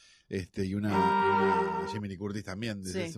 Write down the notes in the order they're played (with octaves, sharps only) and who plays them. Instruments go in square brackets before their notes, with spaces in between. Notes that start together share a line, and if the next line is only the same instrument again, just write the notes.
[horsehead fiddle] G3 A#4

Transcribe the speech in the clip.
este, y una, y una Jamie Lee Curtis también, de Sí.